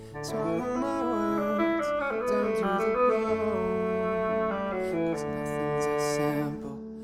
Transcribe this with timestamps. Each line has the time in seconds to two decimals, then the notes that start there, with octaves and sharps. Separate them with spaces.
0.13 D3
0.29 D3
0.44 E3
0.60 B3
0.76 E4
1.39 D4
1.59 E4
1.80 D4
2.00 C#4
2.11 A3
2.22 B3
2.43 A3
2.63 G3
2.79 A3
2.95 B3
3.10 A3
3.25 A3
4.51 G3
4.72 F#3
4.93 E3
5.14 D3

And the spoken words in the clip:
swallow my words down to the bone. Cause nothing's as simple.